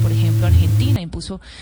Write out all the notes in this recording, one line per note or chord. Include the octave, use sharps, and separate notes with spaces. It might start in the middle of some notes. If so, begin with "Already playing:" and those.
Already playing: A2
E2
F#2
G#2
A2